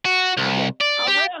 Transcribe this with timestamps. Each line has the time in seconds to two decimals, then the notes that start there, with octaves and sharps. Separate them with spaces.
0.05 F#4
0.37 C2
0.81 D5
1.07 G4